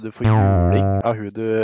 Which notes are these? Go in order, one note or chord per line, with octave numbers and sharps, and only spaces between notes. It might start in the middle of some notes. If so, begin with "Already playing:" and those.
A2
G2
F2
G2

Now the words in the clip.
du får juling av hun du